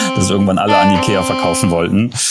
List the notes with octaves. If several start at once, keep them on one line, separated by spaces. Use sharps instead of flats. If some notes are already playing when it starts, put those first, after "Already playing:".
Already playing: C4
D4
C4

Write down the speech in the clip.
dass irgendwann alle an Ikea verkaufen wollten.